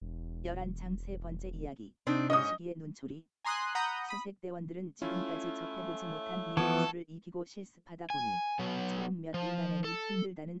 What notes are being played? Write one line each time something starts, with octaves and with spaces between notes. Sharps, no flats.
E1
C3 C4 D4 D#4
G#2 C#4 D#5 D#6
G#5 A#5 C6 D#6 F#6
F#5 A#5 B5 D#6 G6
B5 D#6
A3 C#4 E4 F4
E3 F3 B3 A4 F#5 C#6 G#6
G#5
F#3 B3
F3
A4